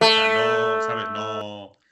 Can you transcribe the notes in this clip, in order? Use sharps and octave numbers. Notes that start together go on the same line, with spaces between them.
A3